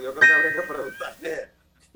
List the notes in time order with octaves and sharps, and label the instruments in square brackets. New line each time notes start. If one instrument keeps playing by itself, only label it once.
[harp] G6 A#6 B6 D#7